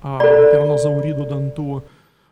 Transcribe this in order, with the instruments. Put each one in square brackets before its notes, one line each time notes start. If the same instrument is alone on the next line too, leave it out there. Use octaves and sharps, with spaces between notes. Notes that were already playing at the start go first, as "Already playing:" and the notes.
[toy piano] A4 D5